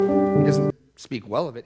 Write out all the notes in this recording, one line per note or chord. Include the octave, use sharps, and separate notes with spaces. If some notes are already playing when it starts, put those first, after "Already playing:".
Already playing: G3 G4
D4
D3